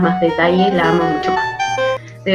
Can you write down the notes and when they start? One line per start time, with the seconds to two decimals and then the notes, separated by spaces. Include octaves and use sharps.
0.03 F#5
0.28 A#4
0.42 C4
0.58 F#5
0.70 C4
0.83 G#4
1.00 F#4
1.23 F#4
1.36 A5
1.59 G5
1.77 C5